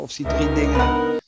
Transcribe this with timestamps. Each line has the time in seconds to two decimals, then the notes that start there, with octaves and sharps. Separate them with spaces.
0.25 C#2 D#4 A#4 D#5 E5
0.75 B3 D4 B4 F#5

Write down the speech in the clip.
of die drie dingen